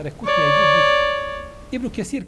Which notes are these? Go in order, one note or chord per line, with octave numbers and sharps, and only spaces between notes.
C#5 D5